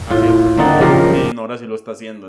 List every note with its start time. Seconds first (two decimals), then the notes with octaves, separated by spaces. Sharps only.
0.11 A2 F4
0.58 D3 A#3 C4 D#4 F#5 A5
0.81 C#3 F3 G4 A#4